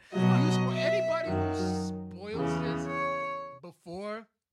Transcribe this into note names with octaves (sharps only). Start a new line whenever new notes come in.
B2 F#3 D#5
E5
F#2 D#3 F#3
E2 C#3 E3
C#5